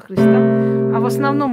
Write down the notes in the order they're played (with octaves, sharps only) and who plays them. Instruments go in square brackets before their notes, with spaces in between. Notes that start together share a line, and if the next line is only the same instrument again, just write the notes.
[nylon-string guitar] C3 G3 A3 A#3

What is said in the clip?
Христа. А в основном